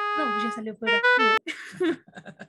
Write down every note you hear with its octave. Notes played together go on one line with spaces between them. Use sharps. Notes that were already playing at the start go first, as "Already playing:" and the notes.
Already playing: G#4
A#4
B4
A4